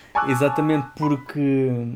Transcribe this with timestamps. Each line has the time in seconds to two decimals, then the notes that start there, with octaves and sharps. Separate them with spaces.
0.15 G#5 A5 C#6 D6 E6 F#6
1.02 B5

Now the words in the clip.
exatamente porque